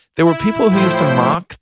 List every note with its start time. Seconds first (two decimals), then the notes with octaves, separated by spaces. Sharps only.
0.23 E4
0.71 A2 F3 E4 C5 G5